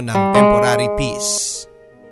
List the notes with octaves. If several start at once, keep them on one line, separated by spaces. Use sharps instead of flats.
G3
G#3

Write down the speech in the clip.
ng temporary peace.